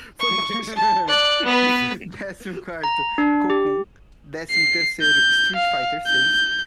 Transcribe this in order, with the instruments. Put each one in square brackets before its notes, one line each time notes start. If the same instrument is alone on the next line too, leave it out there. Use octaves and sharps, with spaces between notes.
[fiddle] C#6
A5
D5 F#6
B3 B4
[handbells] A#5
D4
G4
[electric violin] C7
G6
F5
G6